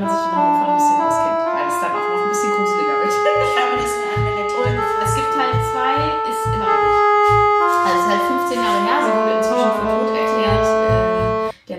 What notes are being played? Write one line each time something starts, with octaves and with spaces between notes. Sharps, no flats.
E4
D4
D4
E4
F4
G#4
A4
G#4
F4
F4
A3
B3
A3
G#3
A3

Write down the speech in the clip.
man sich in Hannover ein bisschen auskennt, weil es dann auch noch ein bisschen gruseliger wird. Ich mir das in wenn der Täter Und es gibt halt zwei, ist immer noch nicht. Also es ist halt 15 Jahre her, sie wurde inzwischen für tot erklärt. Äh, der